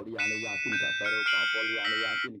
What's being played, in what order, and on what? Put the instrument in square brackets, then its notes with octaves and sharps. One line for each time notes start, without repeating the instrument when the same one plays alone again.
[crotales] F#6 B6 C#7 D#7 E7
F#6 G6 D#7
F6 C#7
F6 C7 D7 D#7 F#7
E6 A#6 B6 F#7